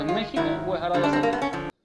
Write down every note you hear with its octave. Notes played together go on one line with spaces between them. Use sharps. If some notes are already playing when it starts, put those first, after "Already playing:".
Already playing: D#3 G#3
F4
G#2 D#3 F#3 E4
G2 D3 G3
D4
C4
A#3
B3
C#4
D3 F3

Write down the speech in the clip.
es México, o es Arabia Saudita.